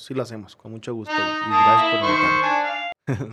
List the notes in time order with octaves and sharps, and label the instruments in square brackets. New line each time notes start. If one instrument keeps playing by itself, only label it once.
[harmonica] D#4
A#3 A5 D#6
E4
D#3 C5 C#6
D4 G#5
F5